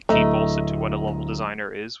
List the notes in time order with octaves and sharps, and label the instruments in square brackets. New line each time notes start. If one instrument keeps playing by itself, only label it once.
[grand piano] D1 D#5 A#5 [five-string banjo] A3